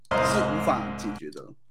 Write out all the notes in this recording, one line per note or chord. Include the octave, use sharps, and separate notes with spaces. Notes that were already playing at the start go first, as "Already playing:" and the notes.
C2 G#2 C5 D#5 F5 A#5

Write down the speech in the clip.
是无法解决的，